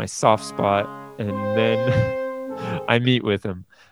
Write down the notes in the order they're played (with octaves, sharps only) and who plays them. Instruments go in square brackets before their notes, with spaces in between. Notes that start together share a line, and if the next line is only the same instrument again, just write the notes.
[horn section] C#3 G#3
[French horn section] C4 [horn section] C5
[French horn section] G#2 D#3 C5 [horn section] C4 G#4 A4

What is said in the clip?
my soft spot. And then I meet with them.